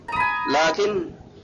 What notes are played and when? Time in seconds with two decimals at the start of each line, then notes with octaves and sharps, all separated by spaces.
0.08 A#5
0.12 D#6
0.16 B5
0.20 G#5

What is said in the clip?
laakiin